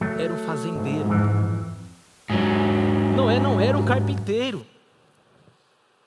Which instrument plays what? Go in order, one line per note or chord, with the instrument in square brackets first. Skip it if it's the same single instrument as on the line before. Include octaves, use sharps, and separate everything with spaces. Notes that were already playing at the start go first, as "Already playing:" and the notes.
[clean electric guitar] F#3 A3
[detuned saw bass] G#2
[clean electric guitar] F2 E3
[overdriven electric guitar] G#2 F#3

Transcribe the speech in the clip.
era um fazendeiro. Noé não era um carpinteiro.